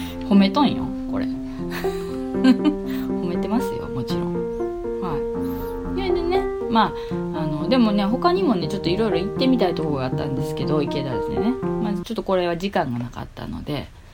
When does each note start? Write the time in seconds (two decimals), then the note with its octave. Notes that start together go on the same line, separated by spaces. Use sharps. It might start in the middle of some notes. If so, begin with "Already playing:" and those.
Already playing: F2
0.08 C4
0.33 G3
0.58 C4
0.83 C4
1.08 C3
1.34 C3
1.59 F3
1.84 G4
2.09 C4
2.34 G3
2.59 G3
2.84 C3
3.09 G3
3.35 G3
3.59 A#4
3.84 A#3
4.10 F3
4.35 A#3
4.60 F4
4.84 A#3
5.10 A#3
5.35 F2
5.60 A#4
5.85 F2
6.10 G4
6.35 G4
6.61 A#3
6.86 A#4
7.11 F3
7.35 D#4
7.60 F3
7.86 C5
8.11 F3
8.36 G3
8.62 D#3
8.86 D#3
9.12 G4
9.36 F3
9.61 G4
9.87 F2
10.12 D#3
10.37 D#3
10.62 F3
10.87 D#4
11.12 A#4
11.37 G4
11.62 F3